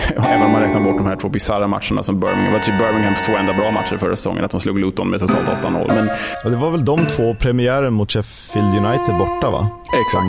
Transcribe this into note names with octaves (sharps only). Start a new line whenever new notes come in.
A#2 G3 A3 D4 F#4 G5
F#2 F#5 A5 A#5
G#2 C3 D#6
C#5 D#5 F5
D3 A3 E7
F4
B5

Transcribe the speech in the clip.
även om man räknar bort de här två bisarra matcherna som Birmingham, var typ Birminghams två enda bra matcher förra säsongen, att de slog Luton med totalt 8-0. Men... Och det var väl de två premiären mot Sheffield United borta, va? Exakt.